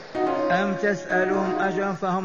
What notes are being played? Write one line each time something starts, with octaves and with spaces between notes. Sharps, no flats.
D#4 F#4
C#4 F4
D#4 F#4
D#4 F#4
F4 G#4
D#4 F#4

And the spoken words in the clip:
أم تسألهم أجرا فهم